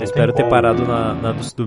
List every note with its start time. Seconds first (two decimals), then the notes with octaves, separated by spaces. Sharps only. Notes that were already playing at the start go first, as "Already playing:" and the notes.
0.02 B4
0.41 F4 D#5
0.72 E2 C#3 F#5 D6
1.26 G1